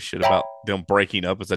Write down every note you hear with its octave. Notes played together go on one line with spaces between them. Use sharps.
C#5 E5 G5 A#5 B5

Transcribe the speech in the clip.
shit about them breaking up as a